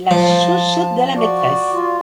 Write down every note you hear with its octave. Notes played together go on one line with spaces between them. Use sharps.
F3 A5
F#4 D5
F4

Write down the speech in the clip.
la chouchoute de la maîtresse.